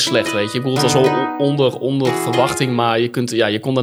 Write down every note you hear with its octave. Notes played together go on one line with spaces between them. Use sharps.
E4
B4 D5 D#5
D3 B3 D#4
D#4 B4
E3 F#4 G#4
F4 G#4 D#5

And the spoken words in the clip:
slecht, weet je. Ik bedoel, het was wel onder, onder verwachting, maar je, kunt, ja, je kon daar